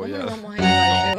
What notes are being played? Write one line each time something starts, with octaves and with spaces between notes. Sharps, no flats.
F#2 F#5 A#5